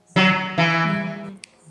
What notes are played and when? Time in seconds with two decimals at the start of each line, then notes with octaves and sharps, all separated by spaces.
0.16 F#3
0.58 E3